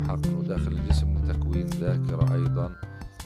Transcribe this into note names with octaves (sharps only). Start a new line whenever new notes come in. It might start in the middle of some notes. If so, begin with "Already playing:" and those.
Already playing: D2 D3
F3
D2
D2
D3
F3
C3
C3